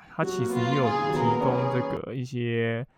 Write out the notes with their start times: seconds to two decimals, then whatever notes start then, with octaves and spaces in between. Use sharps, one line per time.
0.22 F#3 F#4
0.39 A#3
0.49 B3
0.54 A#3 F4
0.86 C#3 G#4
0.98 D#3
1.09 F#3
1.14 B3
1.19 A#3 A#4
1.30 B3
1.41 C#4
1.52 B3 G#4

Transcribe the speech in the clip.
它其实也有提供这个一些。